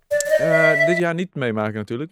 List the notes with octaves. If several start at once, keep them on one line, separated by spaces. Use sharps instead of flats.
D5
D5
D#5
E5